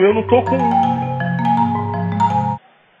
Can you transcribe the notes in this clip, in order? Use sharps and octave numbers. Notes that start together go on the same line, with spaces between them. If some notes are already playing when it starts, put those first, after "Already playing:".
G2
G2
F3 A#5
G#5
A#3
G5
C3 G#5
C3
F3
A#3
G#5
G#2 A#5
G#2
F3
G#3
A#5
C3 G#5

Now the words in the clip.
Eu não estou com.